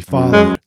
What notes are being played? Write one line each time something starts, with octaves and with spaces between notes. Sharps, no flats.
F#2
G#3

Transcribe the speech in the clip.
followed.